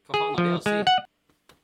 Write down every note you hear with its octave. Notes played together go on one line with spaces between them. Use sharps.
G#4
F3
G#3
F#5